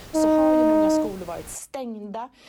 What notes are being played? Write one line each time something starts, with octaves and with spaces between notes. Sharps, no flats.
D#4